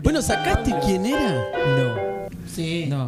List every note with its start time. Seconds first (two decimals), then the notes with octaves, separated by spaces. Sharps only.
0.29 D4 G#4 C5 F5 G5
0.71 B4 F5 G#5
1.12 G4 C5 D5 G#5 C6
1.53 F4 G#4 B4 C5 F5
1.96 G4 B4 D5 G5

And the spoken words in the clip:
Bueno, ¿sacaste Pablo. quién era? No. Sí, No.